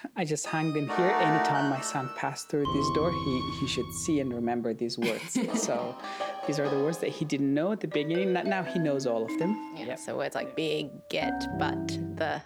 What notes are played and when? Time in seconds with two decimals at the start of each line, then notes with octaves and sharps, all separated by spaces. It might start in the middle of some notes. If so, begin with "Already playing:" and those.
0.46 D#5 D#6
0.89 A3 D#4 F#4 A#4 D5
1.54 A3 F#6 G6
1.74 E6
2.65 G1 E2 C3 C6 C#6
5.48 E3 A3 A#3 D#4
5.79 C4
5.99 G#3 G4
6.20 D5 G5 G#5
6.43 C4 F#4 C#5
6.64 B3 G#4 C5 F5 G#5
7.92 D5
8.15 B4
8.45 E5
8.67 C4
9.28 D#4
9.41 A5
10.37 D5
11.21 C2 B3 C#4 F#5 A#5 G6
11.51 G2 E3 G3 E4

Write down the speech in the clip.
I just hang them here. Anytime my son passed through this door, he he should see and remember these words. so these are the words that he didn't know at the beginning. Now he knows all of them. Yeah. So words like big, get, but, the.